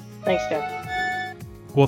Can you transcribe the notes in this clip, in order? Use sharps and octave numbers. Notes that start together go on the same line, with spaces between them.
D#5 F#5
A4 F#5
F#5 A6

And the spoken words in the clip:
Thanks, Jeff. Well,